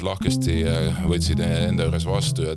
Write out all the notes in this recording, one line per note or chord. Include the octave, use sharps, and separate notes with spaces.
A3
C3 C4
E2
A3
C3
F#3
E2
F#3
E2 E3
C3 F#3
G#3
C3
G#3
C3
E2 E3
C3
D#3
C3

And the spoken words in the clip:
lahkesti eh, võtsid enda juures vastu ja